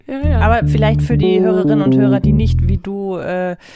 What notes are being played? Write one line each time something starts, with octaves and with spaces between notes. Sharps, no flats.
E1
D2
D2
F#3
D3
C3
D2
E1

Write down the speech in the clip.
Ja, ja. Aber vielleicht für die Hörerinnen und Hörer, die nicht wie du äh,